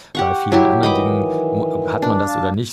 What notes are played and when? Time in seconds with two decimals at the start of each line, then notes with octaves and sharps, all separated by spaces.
0.15 G4 F#5 C#6
0.52 F#3 E4 G4
0.83 D#3 E3 D#5 B5 D6
2.02 D4
2.28 F5 A5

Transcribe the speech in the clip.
bei vielen anderen Dingen hat man das oder nicht.